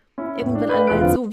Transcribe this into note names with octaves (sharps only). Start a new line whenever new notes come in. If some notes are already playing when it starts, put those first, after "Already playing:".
C#4 E4
A2
D4
B4 D5 D#5 F5 G5
E1 G#3 E4 F4 F#6 D7
F2 D3 B3 C4 F4 F5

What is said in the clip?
irgendwann einmal so